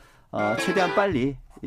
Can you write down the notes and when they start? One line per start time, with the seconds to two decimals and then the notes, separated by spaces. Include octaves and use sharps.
0.39 F#3 F5
0.57 A3 C4 E4 G#5
0.75 A2 A3 G4
0.88 B4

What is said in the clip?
어, 최대한 빨리